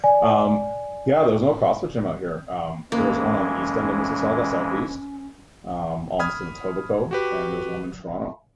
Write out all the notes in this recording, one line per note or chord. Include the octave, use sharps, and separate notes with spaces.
D5 G#5
F2 E3 G#3 A#3 C#4
B5 D#6 F6 G#6
F#4 G4 B4